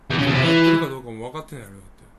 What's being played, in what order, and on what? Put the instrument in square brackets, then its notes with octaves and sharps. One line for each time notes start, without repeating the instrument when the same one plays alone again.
[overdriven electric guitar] E2
C#3
E2
C3
E3